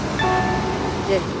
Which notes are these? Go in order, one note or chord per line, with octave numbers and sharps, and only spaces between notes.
F#4 A5 A6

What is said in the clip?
で、